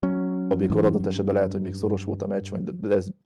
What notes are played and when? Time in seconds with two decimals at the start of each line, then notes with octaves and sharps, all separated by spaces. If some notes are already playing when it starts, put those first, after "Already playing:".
0.03 F#3 C#4
0.70 G#2 E3
1.00 G2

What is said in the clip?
amikor adott esetben lehet, hogy még szoros volt a meccs, de ez